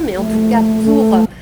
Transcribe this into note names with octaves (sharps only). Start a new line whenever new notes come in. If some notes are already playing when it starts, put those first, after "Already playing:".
C2 A#2 F3 A3
A3